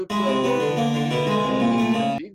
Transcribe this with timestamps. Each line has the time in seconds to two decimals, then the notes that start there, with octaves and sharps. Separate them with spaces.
0.10 G#3 E4
0.27 C3
0.44 B3
0.60 D3
0.77 A#3
0.94 D3
1.11 B2 E4
1.27 G#3
1.44 C2
1.60 A#2
1.78 A3
1.94 C#3